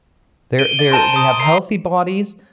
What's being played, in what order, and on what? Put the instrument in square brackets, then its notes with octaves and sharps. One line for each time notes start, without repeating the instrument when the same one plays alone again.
[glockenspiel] D7 D#7 G7
[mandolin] D5
[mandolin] C5 A5 A#5 [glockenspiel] C6 D7 D#7
[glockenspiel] D#6
[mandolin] E5 A#5 [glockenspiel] C7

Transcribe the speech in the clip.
They're they're they have healthy bodies,